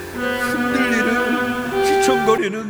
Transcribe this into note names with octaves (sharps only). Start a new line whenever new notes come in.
B3
B3
G4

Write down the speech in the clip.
흔들리는 휘청거리는